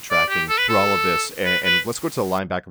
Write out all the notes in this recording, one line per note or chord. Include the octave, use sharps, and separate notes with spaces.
D5
G4
A4
B4
A4
B4
B4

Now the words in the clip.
tracking through all of this. And, and let's go to the linebacker